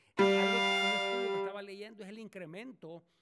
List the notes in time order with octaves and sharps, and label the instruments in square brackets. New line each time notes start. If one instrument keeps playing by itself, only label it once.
[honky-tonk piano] G3 [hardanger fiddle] F5